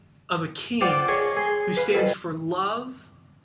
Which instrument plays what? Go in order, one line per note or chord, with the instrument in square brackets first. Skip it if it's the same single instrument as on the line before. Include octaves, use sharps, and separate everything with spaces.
[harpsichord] F4 C5 D5 F#5 G5
G#4 C#5 D#5 G#5
G#4 C6
B4 F5
F2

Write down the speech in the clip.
of a king who stands for love